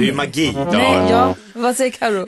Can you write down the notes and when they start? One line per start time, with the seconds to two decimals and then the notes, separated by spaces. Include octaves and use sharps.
0.42 E2
0.53 C#3
0.63 F3
0.74 F#2
0.84 F#2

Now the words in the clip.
Det är ju magi. Nej, ja. Vad säger Karo?